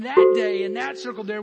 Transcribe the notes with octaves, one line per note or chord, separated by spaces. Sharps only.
F#4 A4 C5